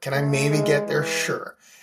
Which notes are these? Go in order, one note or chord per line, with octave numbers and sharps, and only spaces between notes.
A3
G#3
E3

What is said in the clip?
Can I maybe get there? Sure.